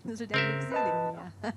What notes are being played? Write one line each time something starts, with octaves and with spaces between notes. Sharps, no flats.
C#3 C4 A#4 E5
B4 D#5 A5